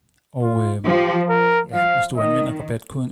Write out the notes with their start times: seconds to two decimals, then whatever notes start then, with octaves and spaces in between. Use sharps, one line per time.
0.42 F4
0.86 F3 G4
1.29 A#4
1.74 F3 F5
2.17 D#3 D#5